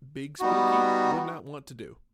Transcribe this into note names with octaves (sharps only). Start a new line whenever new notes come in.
G3 B3 D#4 F#4